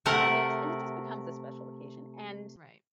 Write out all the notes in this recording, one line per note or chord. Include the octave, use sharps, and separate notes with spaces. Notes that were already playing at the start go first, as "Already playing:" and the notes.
C3 A3 A#4 F#5